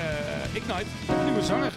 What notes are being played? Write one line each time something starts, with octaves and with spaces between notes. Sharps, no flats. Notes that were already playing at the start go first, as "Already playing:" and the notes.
Already playing: E2 B2 F#3
C#2 C#3 F#3 D#4 F#4
D#4 F#4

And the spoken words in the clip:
Ignite met een nieuwe zanger.